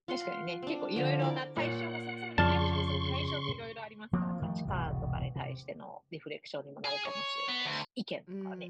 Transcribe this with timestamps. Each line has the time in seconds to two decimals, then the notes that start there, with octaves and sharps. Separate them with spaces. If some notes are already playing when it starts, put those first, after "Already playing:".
0.08 F4 F#5 C6
0.62 C4 D4
0.96 D3 F3
1.20 E4 A#4 D5
1.57 A#2 C#5 F#5
2.38 F2 C#3 F3 D5 A5 C6 C#6 F6
4.13 F3 A#3 C4
4.42 D#3 F3 G3 A3
4.68 E1 C2 G#2 B2
5.36 C3
6.84 G#4
7.05 C#5
7.49 B3
7.66 D2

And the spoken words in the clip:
確かにね、結構いろいろな対象が、そもそもリフレクションする対象っていろいろありますから、価値観とかに対してのリフレクションにもなるかもしれないし、意見とかね。